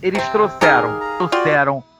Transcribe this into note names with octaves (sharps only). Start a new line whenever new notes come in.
C3 C4
D#4 G4 G#4 A#4 F5
A#5
F4 F#4 D5 G5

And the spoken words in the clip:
Eles trouxeram, trouxeram